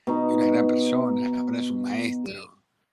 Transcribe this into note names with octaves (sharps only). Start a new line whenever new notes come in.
B2 D#4